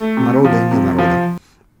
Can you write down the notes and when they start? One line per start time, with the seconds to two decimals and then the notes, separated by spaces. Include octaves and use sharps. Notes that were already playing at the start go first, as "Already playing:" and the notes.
Already playing: A3
0.17 C3
0.45 F3
0.71 C3
0.98 F3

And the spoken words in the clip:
народа и не народа.